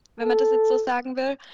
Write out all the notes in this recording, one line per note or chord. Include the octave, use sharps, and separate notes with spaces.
A4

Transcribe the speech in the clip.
wenn man das jetzt so sagen will,